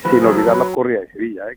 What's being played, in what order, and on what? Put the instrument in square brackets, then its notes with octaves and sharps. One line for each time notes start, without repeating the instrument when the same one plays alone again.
[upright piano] F#1 [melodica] B4
[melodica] G#4
[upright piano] F#2
[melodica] A4
[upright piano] F#3
[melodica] B4